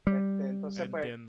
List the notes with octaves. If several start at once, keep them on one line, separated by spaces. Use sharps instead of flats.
G3